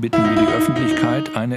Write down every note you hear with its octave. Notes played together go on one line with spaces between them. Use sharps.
E4
D#4
E4
D#4
E4
D#4
D#4